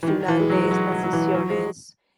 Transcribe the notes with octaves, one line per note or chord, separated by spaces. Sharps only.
E3
D#3
E3
G#3
F#3
G#3
F#3
F#3
F#3
E3
F#3
G#3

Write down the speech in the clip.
final de estas sesiones